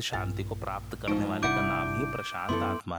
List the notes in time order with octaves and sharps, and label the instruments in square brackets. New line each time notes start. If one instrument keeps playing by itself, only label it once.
[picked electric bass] A#1 [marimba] G2 A6
[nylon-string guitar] G#2 F3 [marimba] D#4
[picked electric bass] G#1 C3 [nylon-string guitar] G2 E4 F#5 [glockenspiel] D6 G6 D7
[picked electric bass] F#2 [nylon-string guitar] B3 E4 A4 [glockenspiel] C6